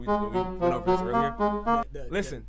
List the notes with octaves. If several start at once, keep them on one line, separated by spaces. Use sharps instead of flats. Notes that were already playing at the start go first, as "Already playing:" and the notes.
G#3
F#3
F3
F#3
A#3
G#3
A#3